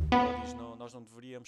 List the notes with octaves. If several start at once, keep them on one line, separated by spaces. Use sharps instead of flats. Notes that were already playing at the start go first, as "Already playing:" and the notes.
Already playing: D#2
B3